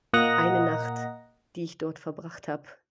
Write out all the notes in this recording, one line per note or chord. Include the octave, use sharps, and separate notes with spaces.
A#2 A#3 D#5 F#5 A#5 A#6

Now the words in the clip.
eine Nacht, die ich dort verbracht habe,